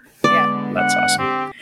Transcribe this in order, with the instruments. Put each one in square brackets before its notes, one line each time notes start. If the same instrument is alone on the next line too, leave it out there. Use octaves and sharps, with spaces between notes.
[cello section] D3 G#3 B3 [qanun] D5
[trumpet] F#5
[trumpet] C4 [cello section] G4